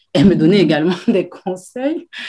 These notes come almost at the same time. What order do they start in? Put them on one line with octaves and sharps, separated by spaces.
G#3 E3 A#3